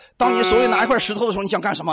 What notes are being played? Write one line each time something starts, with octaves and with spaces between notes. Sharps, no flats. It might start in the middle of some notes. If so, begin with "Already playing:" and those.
F#3 F#4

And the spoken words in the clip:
当你手里拿一块石头的时候，你想干什么？